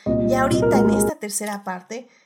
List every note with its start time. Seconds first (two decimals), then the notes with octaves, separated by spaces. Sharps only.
0.06 C2 A#2 D#5
0.51 C2 A#2 D#5
0.62 A#4
0.73 G#3
0.85 G#3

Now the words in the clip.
y ahorita en esta tercera parte